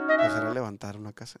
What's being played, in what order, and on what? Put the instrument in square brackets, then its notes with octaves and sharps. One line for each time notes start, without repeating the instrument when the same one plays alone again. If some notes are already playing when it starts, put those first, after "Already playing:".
Already playing: [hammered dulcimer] C#4 D#4 F#4
[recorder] D#5
E5